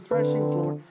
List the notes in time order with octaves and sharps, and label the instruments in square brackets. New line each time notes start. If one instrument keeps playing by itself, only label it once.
[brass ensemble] D3 C4 [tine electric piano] B4